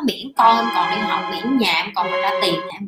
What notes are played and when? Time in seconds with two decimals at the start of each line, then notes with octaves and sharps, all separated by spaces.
0.39 F#3 E4 G#5 C6
2.01 F#3 G4 C#5 C6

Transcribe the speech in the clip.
Miễn con em còn đi học, miễn nhà em còn phải trả tiền thì em